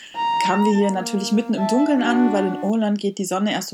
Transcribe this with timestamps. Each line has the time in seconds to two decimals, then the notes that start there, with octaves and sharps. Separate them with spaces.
0.17 A#5
0.89 A#3
1.58 E5 A5
1.97 D4 F#4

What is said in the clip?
kamen wir hier natürlich mitten im Dunkeln an, weil in Åland geht die Sonne erst